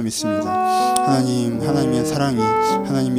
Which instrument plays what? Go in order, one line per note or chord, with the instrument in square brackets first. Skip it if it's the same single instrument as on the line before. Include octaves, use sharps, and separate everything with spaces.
[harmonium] D#4
F#4
D#3
A4